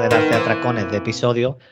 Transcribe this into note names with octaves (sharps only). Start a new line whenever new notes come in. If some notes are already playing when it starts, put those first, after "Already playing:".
Already playing: A3 B3
D#3
E3 A#3 C4